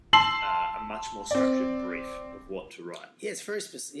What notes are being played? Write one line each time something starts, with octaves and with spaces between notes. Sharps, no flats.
A5 C6 E6 C7 F#7
C4 D5